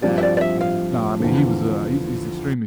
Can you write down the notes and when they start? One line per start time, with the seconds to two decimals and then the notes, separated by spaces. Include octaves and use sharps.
0.02 G2 F3 C4 G4 D5
0.18 E5
0.23 D5
0.37 D5
0.41 E5
0.61 F5
1.20 E2 D3 F3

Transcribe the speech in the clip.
that did you have? No, I mean he was uh, he's he's extremely